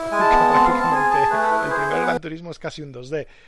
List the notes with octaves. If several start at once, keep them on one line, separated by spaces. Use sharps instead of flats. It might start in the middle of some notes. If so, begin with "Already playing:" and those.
Already playing: E4
G#3 G#5
A5
B3
C4 A5
C4 F5
A5
G#4 G#5
G#4 A5
A3 B4
A4
E4 B4
G#4 C5
B3 B4
B4